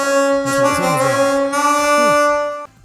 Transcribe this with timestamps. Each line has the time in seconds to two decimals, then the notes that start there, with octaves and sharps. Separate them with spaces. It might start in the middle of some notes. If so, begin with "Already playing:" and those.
Already playing: C#4
0.46 C#4
0.64 D4
0.82 C4
1.00 C#4
1.53 D4